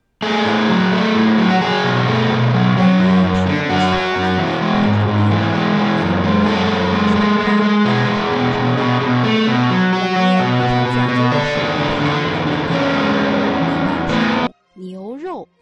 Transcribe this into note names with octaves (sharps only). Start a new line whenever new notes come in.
A3 G#4
A2
F#3
A3
A2
F#3
F#4
F#3 G#4
B2
A3
B2
F#3
F#3
F#2
F#2
D3
F#2 F#4
F#3
F#2
E3
G#3
G#2
G#2
E3
G#3
E3
F#2
G#3
F#2 A4
F#2
G#3
G#3
G#3
G#3
B2 G#4
E2
B2
B2
B2
B2
A3
B2
F#3
F#3 F#4
F#3
B2
B2
B2
B2
D3 D4
E2
D3
D3
E2
D3
E2 C#4
G#3
E2
E2
E2
E2
A2 B3